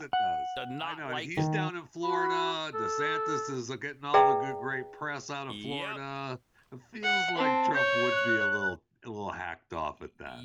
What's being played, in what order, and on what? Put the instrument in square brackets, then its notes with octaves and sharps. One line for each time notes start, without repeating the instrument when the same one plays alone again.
[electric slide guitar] F#5
[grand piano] D#3
[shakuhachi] F#4 [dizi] B5
[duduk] A4
[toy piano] G#4 B4 D5 E5 G5 A#5
[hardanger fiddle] F#5
[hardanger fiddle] C4 [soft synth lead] A5
[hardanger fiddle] C#5 [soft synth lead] G6
[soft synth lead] F#6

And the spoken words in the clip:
Yes, it does. Does not I know. like He's it. down in Florida. DeSantis is getting all the good, great press out of Yep. Florida. It feels like Trump would be a little, a little hacked off at that.